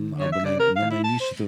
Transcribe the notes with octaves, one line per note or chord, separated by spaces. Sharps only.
C#5
E5
D5
A#4
F5
E4
A5
C5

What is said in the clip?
no, albo naj, no najniższy to...